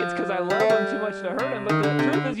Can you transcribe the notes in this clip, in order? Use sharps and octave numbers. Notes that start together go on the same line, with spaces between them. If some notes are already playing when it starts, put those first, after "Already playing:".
Already playing: F3
G3
A3
G3
C3
D#3
D3
C3
D3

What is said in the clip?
it's because I love them too much to hurt them, but the truth is,